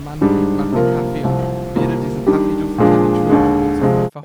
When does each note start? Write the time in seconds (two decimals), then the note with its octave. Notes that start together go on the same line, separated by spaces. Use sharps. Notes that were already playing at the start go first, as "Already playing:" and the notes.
0.21 G#2 G3 D4 G#4
0.72 C3 F3 A#3 F4 A#4
1.24 C2 C3 F3
1.75 C2 C3 G3 A#3 F4
2.27 D#3 G3 D4 G4
2.78 A#2 F3 G#3 D4
3.29 D#2 D3 G#3
3.81 C3 F3 G#3